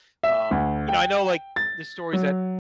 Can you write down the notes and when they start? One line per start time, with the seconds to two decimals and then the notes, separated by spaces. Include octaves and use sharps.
0.23 E5
0.51 D2
0.89 G5
1.56 A6
2.13 F#3